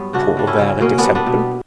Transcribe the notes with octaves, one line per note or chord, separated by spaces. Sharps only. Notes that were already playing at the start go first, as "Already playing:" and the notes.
Already playing: G2 F#3 B3
C#3 D4 F#4
G3 D4
C#4 E4
C#3
B2 A#3 C#4
B3 D4
G3
B3 D4
B2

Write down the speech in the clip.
på å være et eksempel